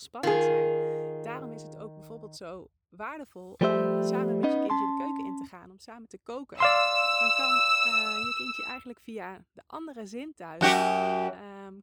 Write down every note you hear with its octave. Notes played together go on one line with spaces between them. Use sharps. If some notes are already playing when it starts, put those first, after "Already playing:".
D#3 F4 G#4
F3 G3 A3 G4 C5 E5
B3 C#4 D#4 D#5
C#4 A5 C6
D5 F5 C6 E6
F#2 F#4 G4